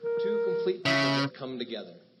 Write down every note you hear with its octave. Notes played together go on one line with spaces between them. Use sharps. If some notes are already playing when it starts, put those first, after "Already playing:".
A#4
C#3 E5